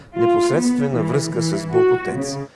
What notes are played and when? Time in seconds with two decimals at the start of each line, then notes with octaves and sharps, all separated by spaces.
0.14 F4
0.58 B3
0.95 E3
1.32 E3
1.71 F#4
2.14 C#3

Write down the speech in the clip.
непосредствена връзка с Бог Отец.